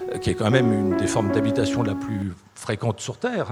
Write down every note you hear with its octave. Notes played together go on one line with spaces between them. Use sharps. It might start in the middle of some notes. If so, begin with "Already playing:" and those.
Already playing: F#4
C#4 F#4
E4
C#4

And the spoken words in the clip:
qui est quand même une des formes d'habitation la plus fréquente sur Terre.